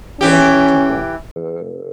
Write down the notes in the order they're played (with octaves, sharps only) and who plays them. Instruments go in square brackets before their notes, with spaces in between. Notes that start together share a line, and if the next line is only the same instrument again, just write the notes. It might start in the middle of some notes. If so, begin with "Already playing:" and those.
[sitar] E3 G4 [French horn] C#4